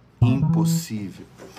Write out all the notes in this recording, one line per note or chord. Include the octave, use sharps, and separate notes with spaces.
A#2
A3
E3
D#3
E3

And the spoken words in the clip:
impossível.